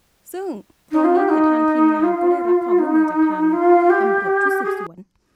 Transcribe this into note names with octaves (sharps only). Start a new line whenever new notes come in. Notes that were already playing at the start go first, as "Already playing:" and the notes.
D#4
F4
G4
D#4
F4
D#4
F4
G4
G#4